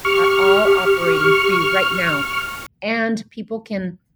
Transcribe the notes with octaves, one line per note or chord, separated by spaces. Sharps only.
G4 C#6 F6